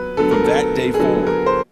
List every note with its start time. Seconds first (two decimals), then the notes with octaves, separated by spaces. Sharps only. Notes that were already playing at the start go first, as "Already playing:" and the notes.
Already playing: F#3 B3 B4
0.17 D3 F#3 B3 A4
0.31 A#4
0.45 A4
0.94 G#4
0.99 D3 F#3 B3 A4
1.27 A#4
1.46 C5